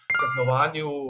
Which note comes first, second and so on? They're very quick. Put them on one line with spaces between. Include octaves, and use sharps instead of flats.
C7 F6 D6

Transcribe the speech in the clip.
kaznovanju